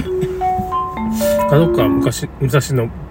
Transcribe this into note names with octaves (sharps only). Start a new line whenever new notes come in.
F#4
F#5
C6
A3
D5
B5
F4
C#4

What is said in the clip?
角川昔、武蔵野